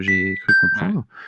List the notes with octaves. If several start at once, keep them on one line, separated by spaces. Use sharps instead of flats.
B6
G6